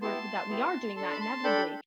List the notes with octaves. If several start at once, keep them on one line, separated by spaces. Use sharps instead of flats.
B3 E4 G4 A5 C6
B3 E4 G4
D4 A4 A5 C6
B5
A5 C6
D4 A4 G5 B5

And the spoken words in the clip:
we're that we are doing that inevitably